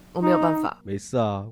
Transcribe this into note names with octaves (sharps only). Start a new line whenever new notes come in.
D#4